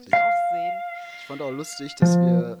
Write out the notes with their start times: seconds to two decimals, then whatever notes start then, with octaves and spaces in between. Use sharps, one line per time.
0.13 F5
2.02 F3